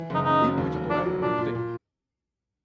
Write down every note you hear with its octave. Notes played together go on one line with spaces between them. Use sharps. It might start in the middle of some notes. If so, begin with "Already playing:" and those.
Already playing: E3
F#1 D#4
C#3 D#4
F#3
D#2
F1
F#3 D4
F#3
A#2 D4
A#2
A#2